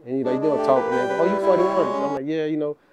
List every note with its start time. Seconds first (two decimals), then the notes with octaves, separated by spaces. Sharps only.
0.24 G#3 D4
0.41 D4
0.50 A3
0.58 G4
0.75 A#3 B4
0.92 G5
1.00 G3
1.09 B4
1.25 E4
1.42 E4
1.59 C#5
1.76 G#3
1.93 C#4